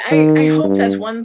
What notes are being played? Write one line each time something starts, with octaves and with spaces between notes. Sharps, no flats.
D#3
G2